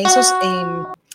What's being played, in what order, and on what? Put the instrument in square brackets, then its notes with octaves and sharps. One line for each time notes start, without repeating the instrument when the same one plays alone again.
[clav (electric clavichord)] F#4